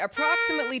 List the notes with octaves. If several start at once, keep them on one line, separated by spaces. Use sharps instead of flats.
A#4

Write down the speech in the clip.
Approximately